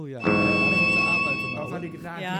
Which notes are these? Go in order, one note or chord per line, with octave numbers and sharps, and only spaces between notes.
B1 E2 G#2 C#6 E7